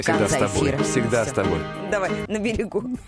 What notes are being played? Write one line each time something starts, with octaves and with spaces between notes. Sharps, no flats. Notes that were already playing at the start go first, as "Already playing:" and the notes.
D#3 G#3 D#4 G4
D#3 G#3 D#4 G4
D#3 G#3 D#4 G4
D#3 G#3